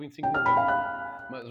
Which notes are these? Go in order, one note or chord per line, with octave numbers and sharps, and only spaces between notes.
G5
F6
B5
F5
F#6